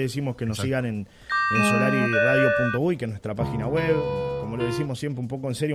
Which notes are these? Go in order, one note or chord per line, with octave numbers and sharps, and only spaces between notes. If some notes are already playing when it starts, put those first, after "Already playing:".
D6 G6 A#6
G#3 D#7 E7
D5 F#6
C#2
B4
F4